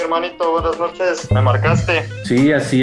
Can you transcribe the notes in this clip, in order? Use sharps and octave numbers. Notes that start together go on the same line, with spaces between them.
G#2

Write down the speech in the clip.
hermanito, buenas noches. ¿Me marcaste? Sí, así